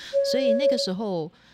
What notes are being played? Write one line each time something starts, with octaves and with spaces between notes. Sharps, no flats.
C#5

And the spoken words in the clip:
所以那个时候